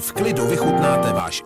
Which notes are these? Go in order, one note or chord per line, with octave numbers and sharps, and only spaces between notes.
A#2 G4
A#4
F3 C4 G5
D5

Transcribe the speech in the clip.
v klidu vychutnáte váš